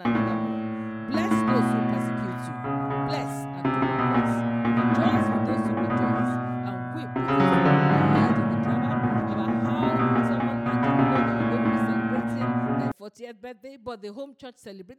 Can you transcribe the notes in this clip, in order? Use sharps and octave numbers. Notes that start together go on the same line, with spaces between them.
A#2
A2
A2
A2
B2
C#3
C#3
C3
C3
B2
A#2
A#2
B2
A2
G#2
A2
A#2
A2
A2
A#2
B2
A2
B2
C3
C#3
F#3
F3
D3
G#2
A2
A#2
A2
B2
B2
A#2
G#2
A2
A2
A#2
B2
C3
B2
A#2
A#2
B2
C#3
C3
A#2
A2
A2
A#2
B2
C#3